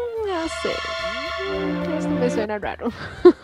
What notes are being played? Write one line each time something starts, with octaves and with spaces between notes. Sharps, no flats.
E5 C6 C#6 F6 A6
F3 D4